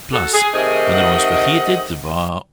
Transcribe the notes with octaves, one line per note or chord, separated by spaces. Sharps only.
F#4 A4
G#4
C3 D#3 A3 D#4 G#4
D#5 F#5